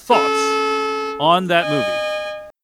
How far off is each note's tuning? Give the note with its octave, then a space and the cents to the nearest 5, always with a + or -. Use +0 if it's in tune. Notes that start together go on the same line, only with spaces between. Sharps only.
C#4 +0 A4 -25
D#5 -30 G#5 -25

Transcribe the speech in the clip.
thoughts on that movie.